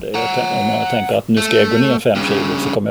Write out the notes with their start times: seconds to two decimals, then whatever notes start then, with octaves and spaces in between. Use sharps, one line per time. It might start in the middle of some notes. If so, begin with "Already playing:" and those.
0.15 F#5 A#5
1.37 A3
2.15 G2 C#3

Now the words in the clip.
det. Jag tänk, om jag tänker att nu ska jag gå ner fem kilo så kommer